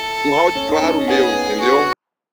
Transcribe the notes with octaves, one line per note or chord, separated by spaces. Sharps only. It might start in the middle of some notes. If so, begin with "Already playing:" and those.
Already playing: E4 A4
C#4
D#4
C#4
B3 G#4
B3
F#4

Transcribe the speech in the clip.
um round claro meu, entendeu?